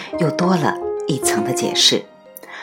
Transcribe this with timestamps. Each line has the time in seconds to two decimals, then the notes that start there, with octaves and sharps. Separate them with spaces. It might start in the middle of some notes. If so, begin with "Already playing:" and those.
0.13 D#4
0.40 F4
0.81 G#4
1.22 F4